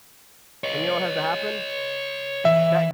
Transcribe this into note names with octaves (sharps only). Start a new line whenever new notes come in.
C#5 D#5
E3 E5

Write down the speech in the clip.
And you know what has to happen? That